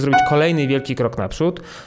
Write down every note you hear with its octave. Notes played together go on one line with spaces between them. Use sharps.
F#5